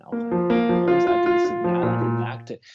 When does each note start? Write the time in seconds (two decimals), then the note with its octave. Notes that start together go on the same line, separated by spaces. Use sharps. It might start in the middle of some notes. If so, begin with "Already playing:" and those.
0.12 A#3
0.31 F3
0.50 A#3
0.69 F3
0.88 F4
1.07 F4
1.26 F4
1.45 F4
1.64 F3
1.83 A#2
2.02 A#2